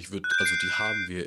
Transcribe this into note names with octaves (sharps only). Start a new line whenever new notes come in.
F#6
G6
D7
C7